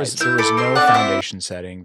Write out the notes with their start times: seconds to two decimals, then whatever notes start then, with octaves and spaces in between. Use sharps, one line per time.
0.20 E4 E6 G6
0.38 A4 B5 D6
0.57 C4 C6 E6
0.75 C4 D5 F#5
0.87 D5
0.94 E4 C5 E5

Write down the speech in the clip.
was there was no foundation setting.